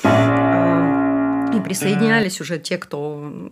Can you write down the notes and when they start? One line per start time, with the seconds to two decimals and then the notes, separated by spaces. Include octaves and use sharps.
0.05 A#1 C#4 D5
1.82 D3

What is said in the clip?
Эм, И присоединялись уже те, кто